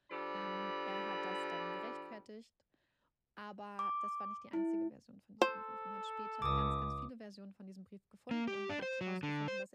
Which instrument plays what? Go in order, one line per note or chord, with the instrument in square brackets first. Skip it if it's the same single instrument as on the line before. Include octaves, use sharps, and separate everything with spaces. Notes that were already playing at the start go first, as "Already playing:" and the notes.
[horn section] F3 D4 G4 A4 B5
[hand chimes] D6
E4
[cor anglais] A4 [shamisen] C5
[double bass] C#2 [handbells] D6 D#6
[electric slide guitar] A#3
G4
D4
C5
F#3
D3
C5